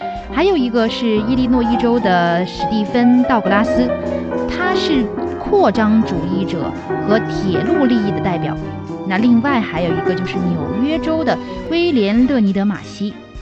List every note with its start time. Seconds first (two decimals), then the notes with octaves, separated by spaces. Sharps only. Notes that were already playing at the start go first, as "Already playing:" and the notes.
0.01 G3 F5
0.30 G3
0.60 G3
0.88 C4
1.16 C2
1.45 C4
1.53 A5
1.63 G#5
1.73 F3 G5
2.02 A#3 A5
2.31 F3
2.59 C#4 G#5
2.88 C3
3.03 F#5
3.17 C#4
3.24 E5
3.45 E2 D#5
3.67 D#5
3.74 F3
3.89 D5
4.03 E2
4.10 C#5
4.31 E2 B4
4.61 G#3 G4
4.74 F#4
4.88 F3
5.17 F2 F4
5.46 F2
5.75 F2
6.03 C#3
6.32 E3
6.61 F2
6.89 D#3 F#4
7.11 F#4
7.18 D#3
7.32 F4
7.46 E2
7.54 F#4
7.67 F4
7.75 G3 F#4
8.03 D#3
8.32 D#3
8.62 G3
8.89 E3
9.18 C3
9.47 F2 F4
9.76 C3
9.90 F#4
9.97 G4
10.05 C3 F#4
10.33 E2 G4
10.62 B3
10.91 B3
11.19 B3
11.47 F#3